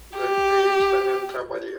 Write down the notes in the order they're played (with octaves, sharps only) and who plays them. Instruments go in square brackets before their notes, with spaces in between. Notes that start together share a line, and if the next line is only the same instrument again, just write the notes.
[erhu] G4